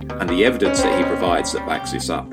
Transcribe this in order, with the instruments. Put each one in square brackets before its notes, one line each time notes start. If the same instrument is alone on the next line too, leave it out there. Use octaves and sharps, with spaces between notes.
[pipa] B2
B2
B2
[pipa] B2 [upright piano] C#4
[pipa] G3 [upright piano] C4
[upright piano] C#4
[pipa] B2
G3
G3
G3
G4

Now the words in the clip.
and the evidence that he provides that backs this up.